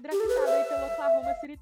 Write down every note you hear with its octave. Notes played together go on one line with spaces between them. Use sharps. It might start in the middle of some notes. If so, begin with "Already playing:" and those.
G4
A4
B4
C5
E5
F5